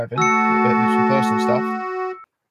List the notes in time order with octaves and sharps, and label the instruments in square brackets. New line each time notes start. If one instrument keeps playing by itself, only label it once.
[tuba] A3 [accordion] F#4 [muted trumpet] A5 [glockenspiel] E6 C#7